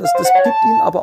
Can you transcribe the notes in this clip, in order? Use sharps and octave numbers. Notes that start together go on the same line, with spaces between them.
F5
C5
F#5
C#5
A5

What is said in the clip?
das, das gibt ihnen aber